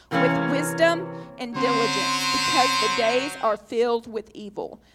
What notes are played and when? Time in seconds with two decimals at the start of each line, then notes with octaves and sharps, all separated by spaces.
0.11 C3 E3 A#3 C4 C#4
1.55 D3 F#3 C4 C#4 C5 C6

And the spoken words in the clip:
with wisdom and diligence, because the days are filled with evil.